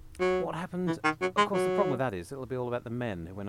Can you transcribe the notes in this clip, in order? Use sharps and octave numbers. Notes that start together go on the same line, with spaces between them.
F#3
E3
D#3
F#3
G#3
F#3